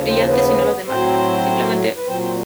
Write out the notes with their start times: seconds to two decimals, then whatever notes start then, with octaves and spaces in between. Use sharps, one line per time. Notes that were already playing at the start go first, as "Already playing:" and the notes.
Already playing: D#2 C#3 F3
0.08 C4 C5
0.28 B3 B4
0.88 A2 F#3 C4 C5
1.96 B4
2.07 A#2 F#3 C4 C5
2.22 C4 C5